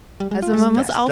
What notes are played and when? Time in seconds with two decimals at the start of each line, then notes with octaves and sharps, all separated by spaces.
0.20 G3
0.31 G#3
0.42 F4
0.53 G#3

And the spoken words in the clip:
Also man muss das, aufpassen.